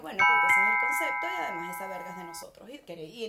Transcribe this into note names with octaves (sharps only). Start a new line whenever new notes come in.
G#5 B5 E6 G6 C#7
C7